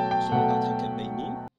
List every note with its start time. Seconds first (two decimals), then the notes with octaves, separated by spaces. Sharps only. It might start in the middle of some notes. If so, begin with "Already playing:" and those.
Already playing: B2 F#3 A3 G5 A5
0.11 G5
0.32 B2 F#3 A3 F#5